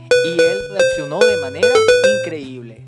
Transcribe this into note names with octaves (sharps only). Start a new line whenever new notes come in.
B4
B4
C5
B4
B4
A4
B4
C5